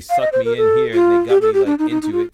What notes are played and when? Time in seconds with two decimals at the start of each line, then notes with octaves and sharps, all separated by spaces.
0.10 F5
0.21 D#5
0.32 C5
0.45 A#4
0.57 A4
0.93 F4
1.29 G4
1.42 A4
1.54 G4
1.66 D4
1.79 D#4
1.91 D#4
2.02 D#4
2.12 F4